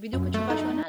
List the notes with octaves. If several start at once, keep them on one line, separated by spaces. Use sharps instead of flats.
F#2
A3
D#4